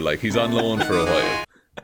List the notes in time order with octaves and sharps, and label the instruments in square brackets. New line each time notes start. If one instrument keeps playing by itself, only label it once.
[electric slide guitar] C3 A3
[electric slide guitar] D#3 [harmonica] F#5
[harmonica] F#3 D6 D#6
G#3 F#4 G#5
[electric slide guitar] F4